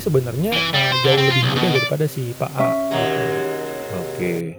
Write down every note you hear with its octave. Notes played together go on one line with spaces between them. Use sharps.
E3
G3
C5
D3
C4
F4
B1
B2
D5
C#4 E5
D#2 F#3 G#3